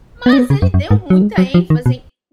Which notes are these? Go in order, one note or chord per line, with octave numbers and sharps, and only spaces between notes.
B3
C#4
B3
C#3
F#2
F#2
G#2
F#3
G#3
F#3
F3
D#3
B2